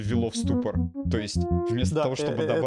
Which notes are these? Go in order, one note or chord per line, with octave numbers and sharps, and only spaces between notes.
G#2
F#2 A#3
A#3
F#2 C#4
B3
F2 B3
C#4
F2
D#4
F2 F4
F2
F#2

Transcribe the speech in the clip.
ввело в ступор. То есть Вместо да, того, чтобы это добавить...